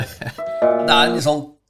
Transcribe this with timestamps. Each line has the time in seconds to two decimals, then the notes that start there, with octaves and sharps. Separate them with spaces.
0.38 E5
0.62 A#2 D#5